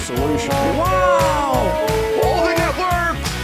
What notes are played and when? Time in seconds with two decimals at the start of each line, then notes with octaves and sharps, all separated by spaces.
0.15 A#3
0.47 C#4
0.90 C#5
1.35 D#4
1.81 A4
2.36 E4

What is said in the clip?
solution. Wow! All the networks!